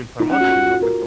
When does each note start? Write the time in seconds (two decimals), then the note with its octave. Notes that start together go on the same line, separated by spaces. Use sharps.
0.20 D#4
0.31 C#4 F#5
0.40 F#4
0.48 F4
0.65 F#4
0.82 A#4